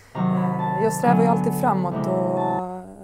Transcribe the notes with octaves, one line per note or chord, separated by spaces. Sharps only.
C3 D#3 F#3 A#5
B5
A5
D3 F#3 B3 G#5
C3 E3 G#3
A5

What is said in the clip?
eh, jag strävar ju alltid framåt och